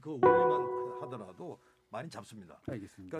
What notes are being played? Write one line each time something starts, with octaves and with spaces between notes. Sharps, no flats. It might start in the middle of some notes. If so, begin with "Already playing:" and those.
F#4 B4